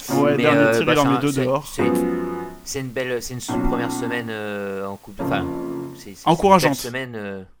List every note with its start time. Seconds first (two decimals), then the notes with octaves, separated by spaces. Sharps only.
0.08 B2 A#3 C#4 F4
1.79 F#2 F3 G#3 B3 F#4
3.49 B1 A#2 F#3 C#4
5.19 F#1 F2 F3 A#3 C#4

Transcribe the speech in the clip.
Ouais, Mais, dernier euh, tir, bah, il en c'est met deux dehors. C'est une belle, c'est une première semaine euh, en coupe de, enfin, c'est Encourageante. une belle semaine euh,